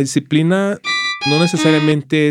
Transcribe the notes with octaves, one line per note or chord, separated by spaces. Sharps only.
D6 B6
G#5
D#4